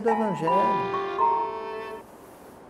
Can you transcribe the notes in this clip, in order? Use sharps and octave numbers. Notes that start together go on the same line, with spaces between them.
G#5 A5 B5
F4 G4 B5
C#6
A3 G4 A#5 C6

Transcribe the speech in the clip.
do Evangelho?